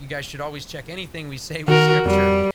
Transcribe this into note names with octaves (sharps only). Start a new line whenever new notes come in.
D#3 F#4 A#4
F2 G3